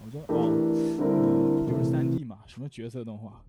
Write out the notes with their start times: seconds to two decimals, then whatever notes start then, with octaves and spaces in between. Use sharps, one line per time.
0.29 E3 A3 D4 G4 A#4
0.98 D3 G3 C4 E4 A#4
1.67 C3 E3 A3